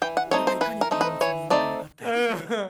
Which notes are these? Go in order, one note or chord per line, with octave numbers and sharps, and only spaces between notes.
E3 G5
F#5
A3 C4 D#4 C#5
C5
E3 B4
A#4
A3 C4 D#4
B4
E3 C#5
A3 C4 D#4 D5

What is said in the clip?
俺がいかに陰鬱な人間か分かって